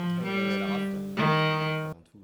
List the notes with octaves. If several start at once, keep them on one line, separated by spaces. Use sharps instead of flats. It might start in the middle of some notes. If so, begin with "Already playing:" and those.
Already playing: F3
G3
D#3